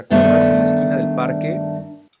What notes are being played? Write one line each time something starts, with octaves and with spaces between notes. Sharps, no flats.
G2 D#3 A3 B3 D4 E5